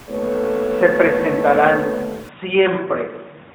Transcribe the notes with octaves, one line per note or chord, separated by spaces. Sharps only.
D#2 A3 B3 A4 B4 C#5